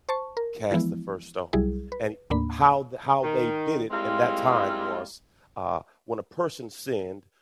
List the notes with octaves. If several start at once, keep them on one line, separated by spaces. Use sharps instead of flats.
C5 A5 C#6
A#4
E3 F3 G#3 B3 E4
C2 F#3 G3 E4 G#4
B4
D#2 A2 A#3 D4 B5
D#3
G3 G#3 A#3 C4 E4 F4